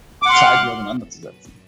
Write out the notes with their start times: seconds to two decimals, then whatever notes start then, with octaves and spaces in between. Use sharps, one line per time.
0.22 D6
0.26 F#5
0.29 C6
0.33 F6
0.36 F#6